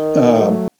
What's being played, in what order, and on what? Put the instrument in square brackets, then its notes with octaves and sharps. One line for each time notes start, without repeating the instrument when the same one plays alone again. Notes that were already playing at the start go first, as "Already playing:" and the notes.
Already playing: [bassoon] D#3
[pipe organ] F#3 A3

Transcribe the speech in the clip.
uh,